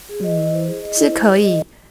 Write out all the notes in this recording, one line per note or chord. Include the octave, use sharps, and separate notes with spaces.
G#4
D#5
E4
C5
G#4
D#5
E4
C5
G#4
D#5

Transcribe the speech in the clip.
嗯，是可以。